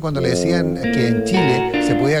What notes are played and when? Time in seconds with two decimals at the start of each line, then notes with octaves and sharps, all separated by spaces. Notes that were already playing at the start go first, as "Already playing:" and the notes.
0.14 F2
0.84 A2 A#3
1.34 F#4 A#4
1.74 D4 F4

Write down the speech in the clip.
cuando le decían que en Chile se podía